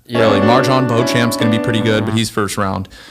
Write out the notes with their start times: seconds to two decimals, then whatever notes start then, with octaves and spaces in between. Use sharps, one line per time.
0.15 A3 C#4
0.28 B3 D4
0.42 D4 F#4
0.98 C#4 E4
1.40 B3 D4